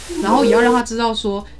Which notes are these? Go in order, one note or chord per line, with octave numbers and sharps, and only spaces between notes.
F4
D#4
G#3
C5
A#4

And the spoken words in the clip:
然后也要让他知道说，